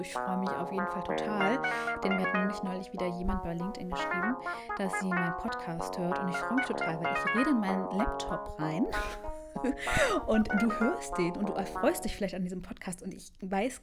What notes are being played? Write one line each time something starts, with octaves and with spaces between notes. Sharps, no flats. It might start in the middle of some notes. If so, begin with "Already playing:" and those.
Already playing: C#4
B2
C#3
F3
D#2
D#3 F5
F#5
A#3
F5
F#2
F5
C#5
G#3 D#5
B3
A#2
F#3
B3
C#3
D#4
F4
F3 F#4
F4
A#3
G#4
F#2
G#4
F4
F3 F#4
B3
F#2
C#3
F5
F3
F#5
C#2
F5
C#3 F5
D#5
C#5
G#3 D#5
F#2
C#3
G#3
F#2
G#3
D#4
C#3
B2 F5
F#5
F5
D#5
A#3
F#5
C#2 F#5
F5
D#5
C#3 F5
F3
D#2
F#3